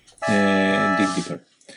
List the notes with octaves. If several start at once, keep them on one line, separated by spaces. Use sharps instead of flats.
D5 E5 G#5 E6